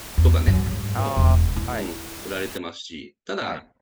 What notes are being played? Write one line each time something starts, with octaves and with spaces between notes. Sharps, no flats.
E2
F#2
G#2
E1
E4